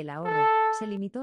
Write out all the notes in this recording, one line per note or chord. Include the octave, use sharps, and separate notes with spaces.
A4